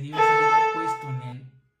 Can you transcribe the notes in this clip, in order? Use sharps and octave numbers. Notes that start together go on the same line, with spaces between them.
A4